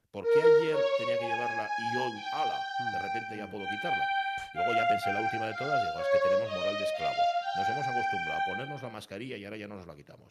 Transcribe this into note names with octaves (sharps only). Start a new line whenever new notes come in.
A#4
C#5
G#5
G#5
G5
G5
F5
G5
F5
C#5
D#5
F5
G5